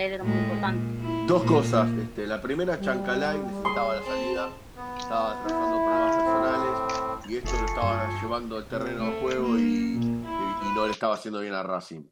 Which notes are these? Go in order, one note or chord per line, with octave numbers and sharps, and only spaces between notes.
A2 G#3
A#2
E4
A#2 G#3
A#3
G3
G#4 C6
C4 A5
B3
E4
C#3 C#4
A2 C4
F#1 A3 F4 G#4 A4 C#6
G2
C3
A3
A#3
A#2
E4
B4